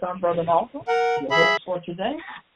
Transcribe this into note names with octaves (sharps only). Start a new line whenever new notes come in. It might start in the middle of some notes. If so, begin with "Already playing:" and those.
A#4 F#5
G#4 E5 B5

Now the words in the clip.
I'm Brother Malcolm, your host for today,